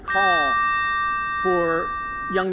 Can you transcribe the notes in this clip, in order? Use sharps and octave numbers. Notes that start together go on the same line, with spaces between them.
D6 G6 A#6